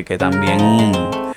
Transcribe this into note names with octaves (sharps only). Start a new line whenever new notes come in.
C#3
A#4
F3
D#4
G#3
C4
A3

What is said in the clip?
también